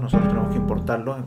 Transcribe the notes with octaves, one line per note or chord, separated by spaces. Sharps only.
E1 G3 G#3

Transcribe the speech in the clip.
Nosotros tenemos que importarlos.